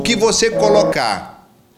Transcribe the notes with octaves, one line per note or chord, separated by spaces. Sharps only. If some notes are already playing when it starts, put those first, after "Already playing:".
Already playing: C#3
E3 A#3 D#4 C#5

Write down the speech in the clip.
que você colocar.